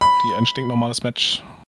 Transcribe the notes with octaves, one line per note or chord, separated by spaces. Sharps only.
B5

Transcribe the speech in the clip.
die ein stinknormales Match